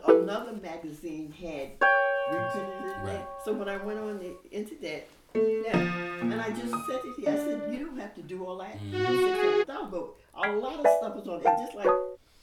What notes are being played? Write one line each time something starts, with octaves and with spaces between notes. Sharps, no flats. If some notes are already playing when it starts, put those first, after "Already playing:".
E4 G4 A4 B4
C#5 G5
A3
F3
A#2
D#6
D4
F#4
G#4
F6 G#6 B6 C7 D7
B4 D5 E5 G#5
A#4 F5 G5 A5
F#4 B4 C#5 A5 D#6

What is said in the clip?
Another magazine had reprinted it in. Right. So when I went on the internet, yeah, and I just said it here. I said you don't have to do all that, Mhm. those six hundred thousand, but a lot of stuff was on it. Just like,